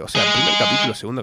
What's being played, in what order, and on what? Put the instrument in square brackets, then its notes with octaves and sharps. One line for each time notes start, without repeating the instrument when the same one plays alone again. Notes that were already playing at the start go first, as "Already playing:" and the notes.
[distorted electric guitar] G#3 G#4